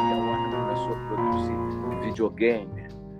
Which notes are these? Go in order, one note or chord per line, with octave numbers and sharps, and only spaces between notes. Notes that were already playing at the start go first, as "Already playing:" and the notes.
Already playing: A#2 A#5
B2
A#2 B5
B2